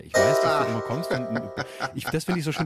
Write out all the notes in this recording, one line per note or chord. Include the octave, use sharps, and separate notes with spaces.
E4 F#4 G4 A#4 C5 D#5